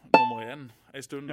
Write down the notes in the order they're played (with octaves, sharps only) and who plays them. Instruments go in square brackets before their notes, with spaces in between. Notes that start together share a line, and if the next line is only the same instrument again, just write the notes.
[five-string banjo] A5